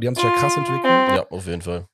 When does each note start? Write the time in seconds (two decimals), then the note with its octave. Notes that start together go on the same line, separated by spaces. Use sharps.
0.17 F4
0.84 C4